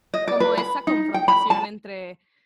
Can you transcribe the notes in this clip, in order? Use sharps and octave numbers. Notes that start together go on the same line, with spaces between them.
D#5
D5
B4
B5
D#4
G5
B5
A5